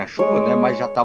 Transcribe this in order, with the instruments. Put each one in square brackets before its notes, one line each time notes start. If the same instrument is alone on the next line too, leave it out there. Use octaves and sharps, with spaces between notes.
[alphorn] G#3 [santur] C#5